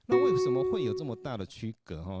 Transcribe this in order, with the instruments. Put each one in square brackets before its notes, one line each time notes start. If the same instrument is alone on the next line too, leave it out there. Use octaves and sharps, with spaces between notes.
[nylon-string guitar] F#4